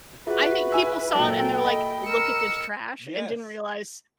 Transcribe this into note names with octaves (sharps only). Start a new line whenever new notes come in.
F4 F#4 G#4 B4 E5
E4 G#5 E6
A#2 F#3 A4 G5
D#5 B5
A#4 E6 C#7